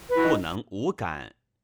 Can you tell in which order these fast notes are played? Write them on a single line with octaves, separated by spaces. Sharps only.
B4 E4 F#4 D#4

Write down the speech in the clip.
不能无感。